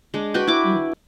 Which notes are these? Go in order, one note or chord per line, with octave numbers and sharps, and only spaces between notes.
G#3 D4
F#4 B4 G5
E4 B4 D6